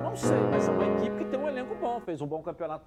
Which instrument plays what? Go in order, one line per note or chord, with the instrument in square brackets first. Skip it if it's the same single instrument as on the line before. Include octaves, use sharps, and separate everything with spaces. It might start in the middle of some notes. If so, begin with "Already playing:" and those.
Already playing: [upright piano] B1
[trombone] G#2 [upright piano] B2
[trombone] F#2 [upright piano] G#3
[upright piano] G#3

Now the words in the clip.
Não sei, mas é uma equipe que tem um elenco bom, fez um bom campeonato